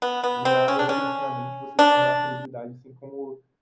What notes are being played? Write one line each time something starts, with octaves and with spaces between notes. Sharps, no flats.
B3
B3
C4
C#4
D4
C#4
D4